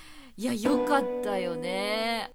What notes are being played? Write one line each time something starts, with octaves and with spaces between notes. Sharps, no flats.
B3 D4 B4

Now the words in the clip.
いや、よかったよね。